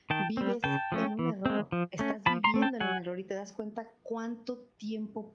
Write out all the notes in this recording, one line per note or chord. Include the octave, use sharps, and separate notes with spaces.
D#3 G5 A5
G3 C4
C#3 G5 A5
F3 A3 C#4
E3
G#3 C4
F3
A3 C#4
F3 A5 B5
A#5 C6
A3 C4
G5 A5
F#3 F#5 G#5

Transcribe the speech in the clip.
vives en un error, estás viviendo en un error y te das cuenta cuánto tiempo